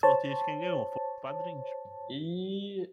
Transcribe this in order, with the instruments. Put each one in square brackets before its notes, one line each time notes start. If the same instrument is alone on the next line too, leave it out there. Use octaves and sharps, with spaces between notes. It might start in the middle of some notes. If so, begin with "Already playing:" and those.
[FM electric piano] C5 C#5 A5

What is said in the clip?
sorteios? Quem ganhou? Foi os padrinhos. E